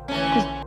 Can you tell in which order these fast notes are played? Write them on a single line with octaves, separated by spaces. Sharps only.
C#4 A3 E3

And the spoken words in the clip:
pues